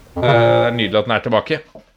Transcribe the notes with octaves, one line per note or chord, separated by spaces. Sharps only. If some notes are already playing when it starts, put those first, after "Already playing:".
F2
B2
C#3
A#2